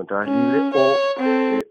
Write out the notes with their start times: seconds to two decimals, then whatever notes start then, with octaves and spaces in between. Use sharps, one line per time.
0.25 C#4
0.74 C#5
1.19 C4 A4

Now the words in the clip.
entradas libres o eh,